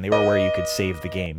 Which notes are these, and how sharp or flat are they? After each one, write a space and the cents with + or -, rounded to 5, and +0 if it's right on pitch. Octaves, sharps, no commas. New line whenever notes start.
B4 -45 D#5 +0 D6 +0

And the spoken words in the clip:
They were where you could save the game.